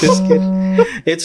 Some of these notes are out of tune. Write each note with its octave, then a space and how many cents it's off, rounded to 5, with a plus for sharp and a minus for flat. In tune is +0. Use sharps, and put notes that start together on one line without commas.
F#3 +35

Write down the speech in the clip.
biscuit. It's